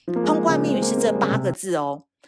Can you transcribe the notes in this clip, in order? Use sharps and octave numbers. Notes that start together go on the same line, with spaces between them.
F3
A#3
G#3
C#3
G#3
C4
A#3
G#3
A#3
G#3
G3
C#3
C3